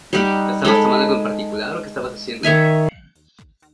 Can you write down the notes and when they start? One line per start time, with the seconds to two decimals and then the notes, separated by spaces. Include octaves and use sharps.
0.13 G3 D#4 G4 F#5
0.65 G#3 D#4 A4 B5
2.43 D#3 C#5 E5 G#5